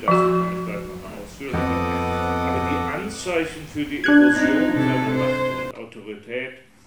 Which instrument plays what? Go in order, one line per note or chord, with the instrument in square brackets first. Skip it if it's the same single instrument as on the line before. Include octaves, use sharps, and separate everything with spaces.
[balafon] F3 F#4
[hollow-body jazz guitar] F2 [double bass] B3 C4 [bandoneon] A4 F#5 D6 [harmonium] D#5
[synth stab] D4 F#6 G#6
[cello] C4 D#4
C3 A4
C5